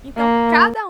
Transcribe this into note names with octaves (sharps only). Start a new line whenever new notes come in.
A#3